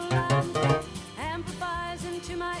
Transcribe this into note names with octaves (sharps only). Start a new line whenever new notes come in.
C3
C#3
D#3
C#3
D#3